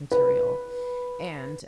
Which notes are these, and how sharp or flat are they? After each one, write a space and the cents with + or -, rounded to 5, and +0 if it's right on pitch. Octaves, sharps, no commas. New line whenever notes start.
B4 -5